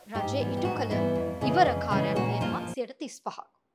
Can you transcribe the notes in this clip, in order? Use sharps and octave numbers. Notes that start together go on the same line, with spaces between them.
G#2 G4
E3 G3 B3
G4
G#2 F#4
E3 G3 B3 E4
F2
C#3 E3 G#3 C#4
F2
C#3 E3 G#3 C#4
A#2 F#4
F3 A#3 F4